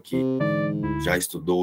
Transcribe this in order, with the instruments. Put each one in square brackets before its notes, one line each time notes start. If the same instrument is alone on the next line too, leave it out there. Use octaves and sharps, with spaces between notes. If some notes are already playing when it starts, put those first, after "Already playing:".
[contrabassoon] C3
[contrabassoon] G#2 [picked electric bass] D3 E3 D4 [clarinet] D5
[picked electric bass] D2 [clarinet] E4